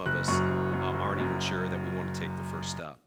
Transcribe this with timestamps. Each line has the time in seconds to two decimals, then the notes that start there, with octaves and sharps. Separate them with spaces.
0.06 F#1 F#6
0.28 F#2 F#3 C#6
0.50 F#1
0.72 F#2 F#3
0.94 F#1
1.17 F#2 F#3